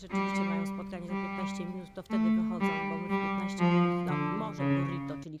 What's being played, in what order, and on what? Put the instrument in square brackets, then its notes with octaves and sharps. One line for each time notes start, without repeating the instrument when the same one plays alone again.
[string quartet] G3
G3
A3
G3
G3
F3
D3
C#3